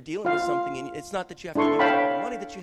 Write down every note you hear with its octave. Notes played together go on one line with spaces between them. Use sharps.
F4 F5
D4 E4 A4 C6 C#6
C#5 F5 G5 A5 B5